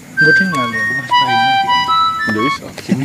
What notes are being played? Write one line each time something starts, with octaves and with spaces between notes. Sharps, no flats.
G6
C#6
A#6
B5
G5
B5
E6
A6
C#6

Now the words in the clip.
mbodeng lali aku. Mas Paino kan. Ya iso.